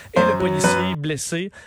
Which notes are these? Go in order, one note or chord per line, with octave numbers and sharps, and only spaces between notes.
F#2 C5
F#3
F#2 B4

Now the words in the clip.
Et le policier blessé,